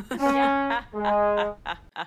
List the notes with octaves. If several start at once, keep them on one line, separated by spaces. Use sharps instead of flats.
C#4
G#3